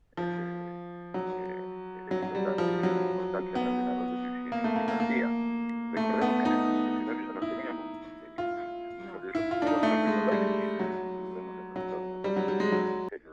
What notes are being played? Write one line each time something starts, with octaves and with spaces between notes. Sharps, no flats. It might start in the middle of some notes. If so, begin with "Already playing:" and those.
F3
F#3
F#3
F#3
G3
F3
F#3
B3
A#3
A3
A#3
A#3
A#3
A3
B3
D#4
E4
F4
E4
F4
D4
D#4
A3
G#3
G3
F#3
F#3
G3
F#3
G3
G#3
F#3